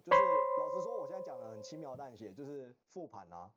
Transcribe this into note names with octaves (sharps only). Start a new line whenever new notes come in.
C5 C#5 B5 C6